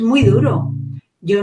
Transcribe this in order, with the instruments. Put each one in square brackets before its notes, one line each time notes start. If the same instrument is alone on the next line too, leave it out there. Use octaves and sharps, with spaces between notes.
[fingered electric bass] A2 C#3